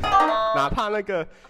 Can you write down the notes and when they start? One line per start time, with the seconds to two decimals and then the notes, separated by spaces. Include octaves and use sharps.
0.04 G#4
0.12 G4
0.20 D#4
0.28 A3